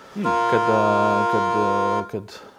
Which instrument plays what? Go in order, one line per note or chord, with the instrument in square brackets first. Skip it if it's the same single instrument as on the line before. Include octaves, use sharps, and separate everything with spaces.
[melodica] F4 A#4